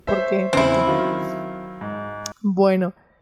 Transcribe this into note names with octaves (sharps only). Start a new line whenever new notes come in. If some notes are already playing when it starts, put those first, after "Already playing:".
C5 C#5 E5
E2 C#3 C4 E4
D#3 F#3 F4
G#2